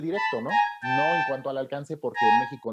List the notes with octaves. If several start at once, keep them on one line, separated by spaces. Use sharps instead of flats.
A5 B5
G#5 A#5
G5 A5
G#5 A#5